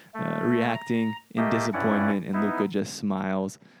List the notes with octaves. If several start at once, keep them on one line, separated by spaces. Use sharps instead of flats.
A3
A#5
A3 A#3 G4 D#5 E5
G2 C#4 E4 D5 F#5
B3 D#4 E4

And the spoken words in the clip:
uh, reacting in disappointment, and Luka just smiles.